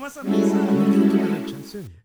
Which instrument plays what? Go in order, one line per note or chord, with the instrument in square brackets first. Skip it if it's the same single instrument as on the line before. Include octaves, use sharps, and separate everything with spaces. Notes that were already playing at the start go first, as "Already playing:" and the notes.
[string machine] G3 G#3 C#4 E4 F#4 A4